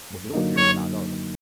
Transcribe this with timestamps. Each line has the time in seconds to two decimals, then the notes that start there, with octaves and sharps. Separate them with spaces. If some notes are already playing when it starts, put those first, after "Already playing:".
0.10 F#2
0.34 D3 F#3 A#3 D#4
0.57 F#2 C#5